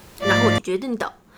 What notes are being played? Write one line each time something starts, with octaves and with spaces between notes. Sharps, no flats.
G#2 F3 A3 D5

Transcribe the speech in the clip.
然后我就决定等，